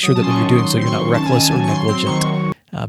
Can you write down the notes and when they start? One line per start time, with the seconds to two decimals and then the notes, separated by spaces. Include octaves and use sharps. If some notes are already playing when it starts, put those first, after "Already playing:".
0.03 F#3 D#6
0.15 A5
0.21 C#4 C6
0.30 C#6
0.40 D#3
0.58 F#3 C6
0.77 C4 C6
0.86 C#6
0.95 D#3
1.13 C#4 A5
1.25 G#5
1.32 D#3 A5
1.51 F#3 G#5
1.63 C#6
1.69 F#3 C6
1.87 C4 C6
2.06 D#3 C#6
2.24 F#3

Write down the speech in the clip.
sure that when you're doing so, you're not reckless or negligent uh,